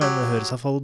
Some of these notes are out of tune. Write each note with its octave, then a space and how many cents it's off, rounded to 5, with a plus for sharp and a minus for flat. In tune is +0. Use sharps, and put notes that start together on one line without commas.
F#3 -5 G4 +0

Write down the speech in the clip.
men det høres iallfall